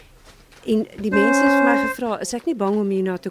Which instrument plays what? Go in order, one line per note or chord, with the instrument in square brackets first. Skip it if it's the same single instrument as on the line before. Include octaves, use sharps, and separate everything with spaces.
[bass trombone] C#4 [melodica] C5